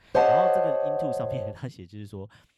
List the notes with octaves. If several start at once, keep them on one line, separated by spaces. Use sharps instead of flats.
G4 C5 C#5 D#5 F#5 A5